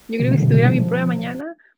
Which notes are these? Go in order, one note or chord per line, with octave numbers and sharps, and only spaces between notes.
B2
D3
B2
B2
F3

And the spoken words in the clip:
Yo creo que si tuviera mi prueba mañana,